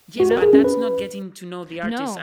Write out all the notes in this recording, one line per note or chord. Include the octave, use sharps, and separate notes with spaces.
F#4
A#4
G#4
C#4
B4